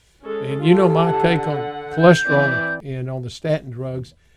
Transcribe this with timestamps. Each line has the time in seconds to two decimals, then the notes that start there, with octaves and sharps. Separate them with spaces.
0.24 G#3 C#4 A4
0.60 F4 G4 A4 A5
0.94 D3 F#5
1.95 G6
2.26 E3 C4 D5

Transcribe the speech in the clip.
And you know my take on cholesterol and, and on the statin drugs.